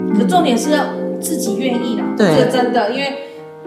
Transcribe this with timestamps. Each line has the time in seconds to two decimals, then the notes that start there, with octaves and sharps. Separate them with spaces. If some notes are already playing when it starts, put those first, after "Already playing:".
Already playing: F#3 C4 D#4 F#4 A4
0.17 G#4
0.72 C5
1.81 G#3 C4 E4
2.35 A4